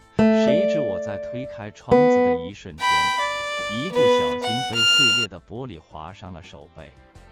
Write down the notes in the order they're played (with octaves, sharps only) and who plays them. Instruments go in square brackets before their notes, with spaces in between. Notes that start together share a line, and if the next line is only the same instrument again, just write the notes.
[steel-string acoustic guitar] A3
D5
B3
[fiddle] G5 B5
D5
B3 B4
F#5
F6